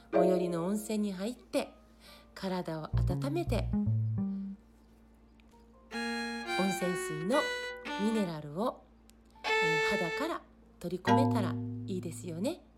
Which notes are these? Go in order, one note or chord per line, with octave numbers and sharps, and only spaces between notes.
E4 G#4 C#5 D5 E5 F5
A#1
C#3
A#1
G#3
A2
G3
A#3 G#5
F4 G5
F#4
B4
D4
A4
A2 B3 A#4 F5 A5 B5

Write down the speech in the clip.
最寄りの温泉に入って体を温めて温泉水のミネラルを、えー、肌から取り込めたらいいですよね。